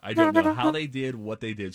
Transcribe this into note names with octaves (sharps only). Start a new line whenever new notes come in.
E4
D#4
E4
D#4
D#4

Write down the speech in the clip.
I don't know how they did what they did.